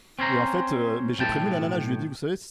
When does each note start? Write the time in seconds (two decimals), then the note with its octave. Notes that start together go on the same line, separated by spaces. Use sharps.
0.19 C4 C#4 C5 A#5
1.19 B1 A2 G5 A5